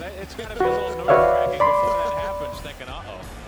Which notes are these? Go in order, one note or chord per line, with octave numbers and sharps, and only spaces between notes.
F#4 B4
F#4 B4 C#5 D5 E5 F5
D5 B5 C6